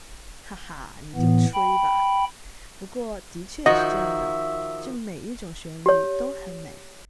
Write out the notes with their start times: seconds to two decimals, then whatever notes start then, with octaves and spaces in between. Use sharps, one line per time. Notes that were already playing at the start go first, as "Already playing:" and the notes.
1.15 A2 E3 B3
1.54 G5 B5
3.66 D#3 F3 F#4 D#5 E5
5.86 G4 C#5